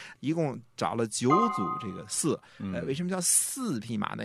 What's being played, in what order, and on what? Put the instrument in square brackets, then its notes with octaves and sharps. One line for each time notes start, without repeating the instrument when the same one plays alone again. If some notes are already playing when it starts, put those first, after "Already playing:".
[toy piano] F#5 C6 D#6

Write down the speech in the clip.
一共找了九组这个四，呃，嗯为什么叫四匹马呢？